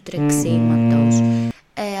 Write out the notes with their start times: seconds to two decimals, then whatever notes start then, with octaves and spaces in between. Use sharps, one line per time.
0.16 D3
0.46 A#2